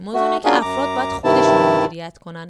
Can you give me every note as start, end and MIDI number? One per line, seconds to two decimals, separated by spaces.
0.14 0.37 57
0.14 0.37 66
0.45 0.58 58
0.45 0.58 61
0.45 0.58 62
0.45 0.58 65
0.45 0.58 66
0.45 0.58 68
0.61 1.17 42
0.61 1.17 82
0.61 1.17 86
1.24 1.85 43
1.24 1.85 48
1.24 1.85 51
1.24 1.85 64
1.24 1.85 81